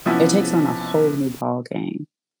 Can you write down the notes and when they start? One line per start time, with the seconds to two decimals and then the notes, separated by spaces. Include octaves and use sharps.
0.06 C3 F3 B3 C#4 E4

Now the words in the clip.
it takes on a whole new ball game.